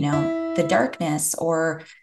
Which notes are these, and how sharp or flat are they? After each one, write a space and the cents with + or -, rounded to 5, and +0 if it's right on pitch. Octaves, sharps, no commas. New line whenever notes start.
E4 -5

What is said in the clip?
know, the darkness or